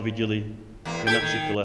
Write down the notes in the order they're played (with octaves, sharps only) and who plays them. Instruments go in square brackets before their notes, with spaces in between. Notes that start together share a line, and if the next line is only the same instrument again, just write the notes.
[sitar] E2 A#3
[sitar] G4 A4 [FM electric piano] G5 G#6
[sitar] D#3